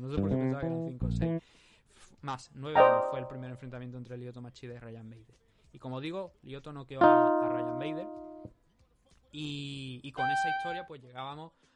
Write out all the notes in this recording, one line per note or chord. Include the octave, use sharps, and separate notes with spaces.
G2
C3
E3
A#1
E3
C5 D5 D#5 G5 A#5
D#4 F4
G5